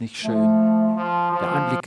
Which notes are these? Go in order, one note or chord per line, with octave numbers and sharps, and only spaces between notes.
F3 A3
F3
F3